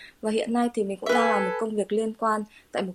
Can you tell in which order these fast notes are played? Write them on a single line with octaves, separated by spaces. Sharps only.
E5 B4 A4 G#5